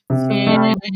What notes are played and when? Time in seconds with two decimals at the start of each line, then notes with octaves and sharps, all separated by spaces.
0.10 C3
0.47 A3